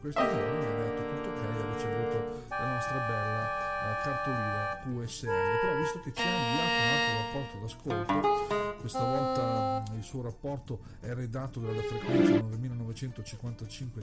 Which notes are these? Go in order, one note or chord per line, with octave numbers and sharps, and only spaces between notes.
D3 A#3 G4 D#5 E5
D5 G5 G#5
A#4 A5 B5 G#6
A#3 A#5
F3
G2
G#4
G#3
C4
G#4
F3 G3 D4 E4 F4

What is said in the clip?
questi giorni, mi ha detto tutto ok, ha ricevuto la nostra bella uh, cartolina QSL, però visto che ci ha inviato un altro rapporto d'ascolto, questa volta mh, il suo rapporto è redatto dalla frequenza 9955